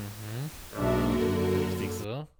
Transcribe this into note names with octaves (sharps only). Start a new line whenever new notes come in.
B1 A#3 D4 F#4 A#4 E5
F#2 D3